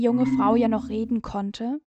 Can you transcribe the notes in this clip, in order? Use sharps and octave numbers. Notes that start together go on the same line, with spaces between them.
C3 C4
C#4
C4
D#2 A#3
D#2